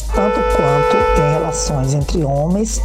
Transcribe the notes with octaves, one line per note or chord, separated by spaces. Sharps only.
A4 B4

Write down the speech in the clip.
tanto quanto em relações entre homens